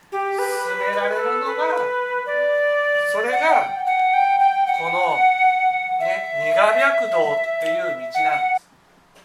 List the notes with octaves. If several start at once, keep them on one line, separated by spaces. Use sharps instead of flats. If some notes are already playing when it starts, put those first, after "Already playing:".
G4
B4
B4
B4
A4
B4
D5
F#5
G5
F#5
G5
G5
F#5
E5
F#5
F#5